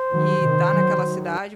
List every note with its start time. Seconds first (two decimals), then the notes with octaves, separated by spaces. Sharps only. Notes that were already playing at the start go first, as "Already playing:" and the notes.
Already playing: C5
0.13 D#3 F#3
0.43 C3 D#3
0.74 D#3 F#3
1.04 D#3 F#3